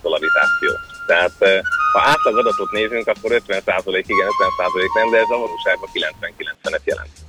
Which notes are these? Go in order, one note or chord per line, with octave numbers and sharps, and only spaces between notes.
F6
F#6
F6
D#6
C#6
C6
C#6
C6
A#5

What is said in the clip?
polarizáció. Tehát eh, ha átlag adatot nézünk, akkor 50% igen, 50% nem, de ez a valóságban 90-90-et jelent